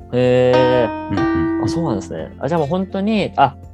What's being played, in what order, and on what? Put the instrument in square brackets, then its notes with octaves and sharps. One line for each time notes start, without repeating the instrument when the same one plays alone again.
[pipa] D#4
[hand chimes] E4 [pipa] G4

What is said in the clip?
へえう、うんうん。あ、そうなんですね。あじゃあもう本当に、あ、